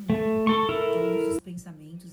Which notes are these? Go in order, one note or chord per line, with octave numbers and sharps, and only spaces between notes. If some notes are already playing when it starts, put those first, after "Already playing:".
A3
A4 C#6
E4 A4 A#4